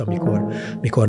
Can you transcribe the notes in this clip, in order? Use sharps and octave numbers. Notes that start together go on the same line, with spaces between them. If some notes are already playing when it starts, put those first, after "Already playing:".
F3
E3
G#3
A2